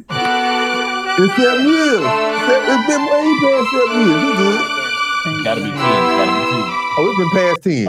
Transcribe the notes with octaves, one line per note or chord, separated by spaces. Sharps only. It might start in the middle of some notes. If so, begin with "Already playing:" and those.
B3 F#4 A4 D6 F#6
D6 F#6
E6 G6
D6 F#6
A3 D4 A4 C6 E6
D6 F#6
G5 B5
A5 C6
B5 D6
C6 E6
A3 D4 A4 D6 F#6
B3 E4 G4 C6 E6
B5 D6